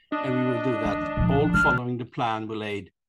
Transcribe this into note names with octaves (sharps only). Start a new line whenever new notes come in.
D4 D#5
D#3
A#2 F3
C#3 F3 F6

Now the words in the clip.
and we will do that, all following the plan we laid